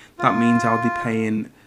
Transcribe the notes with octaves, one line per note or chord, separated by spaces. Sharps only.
F4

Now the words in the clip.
that means I'll be paying